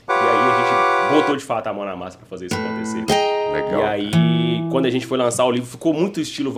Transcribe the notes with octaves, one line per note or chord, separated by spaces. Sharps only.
F4 G4 B4 C#5 F#5 D6
A2 B4
G#4 D#5 G5 A#5
E3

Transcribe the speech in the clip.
E aí a gente botou de fato a mão na massa para fazer isso acontecer. Legal, E aí, quando a gente foi lançar o livro, ficou muito estilo.